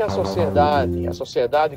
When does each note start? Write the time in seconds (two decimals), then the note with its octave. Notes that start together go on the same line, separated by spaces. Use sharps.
0.08 G2
0.24 G2
0.39 G2
0.54 F2
0.65 G2
0.75 F2